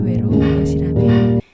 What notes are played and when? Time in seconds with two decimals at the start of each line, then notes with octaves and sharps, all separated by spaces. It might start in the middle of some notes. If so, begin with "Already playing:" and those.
Already playing: A#1 G#2 F3 A#3
0.29 D#2 C#3 G#3
0.96 A#2 G3 A#3